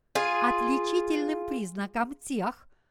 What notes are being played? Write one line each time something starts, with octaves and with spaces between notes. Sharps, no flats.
F4 G#4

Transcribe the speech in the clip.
Отличительным признаком тех,